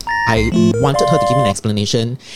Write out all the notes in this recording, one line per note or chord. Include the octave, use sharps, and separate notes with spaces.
A#5 A6 A#6
B1 C7
F3 A3 F4
A#4
D5 F5 C6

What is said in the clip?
I wanted her to give me an explanation.